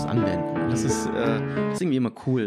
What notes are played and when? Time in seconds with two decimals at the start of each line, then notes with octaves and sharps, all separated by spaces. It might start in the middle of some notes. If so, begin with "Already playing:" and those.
Already playing: D3 A3
0.17 E4
0.21 E3 D4
0.56 E2
0.89 A3
1.23 C#3
1.57 G#3